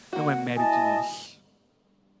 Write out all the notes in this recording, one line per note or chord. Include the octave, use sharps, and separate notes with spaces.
A#3 F#4 F#5
E4 D#5 G#5 A5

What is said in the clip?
Não é mérito nosso.